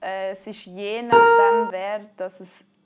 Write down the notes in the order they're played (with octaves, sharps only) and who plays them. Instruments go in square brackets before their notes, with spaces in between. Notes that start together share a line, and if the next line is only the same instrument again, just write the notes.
[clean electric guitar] A#4